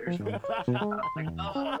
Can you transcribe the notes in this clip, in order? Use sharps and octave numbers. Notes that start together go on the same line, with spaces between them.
F3
G#2
C#5
B2
G#3
C6
D#3
E2
C#4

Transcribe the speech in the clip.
or something. I was like, oh,